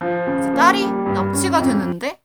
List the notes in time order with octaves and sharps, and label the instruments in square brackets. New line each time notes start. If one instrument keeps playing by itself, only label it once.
[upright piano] F3
C#3
A#3
G3
G2
C#4
F2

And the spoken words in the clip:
이제 딸이 납치가 되는데